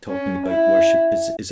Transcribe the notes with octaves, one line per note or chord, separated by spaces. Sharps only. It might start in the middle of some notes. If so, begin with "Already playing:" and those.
C#4
E4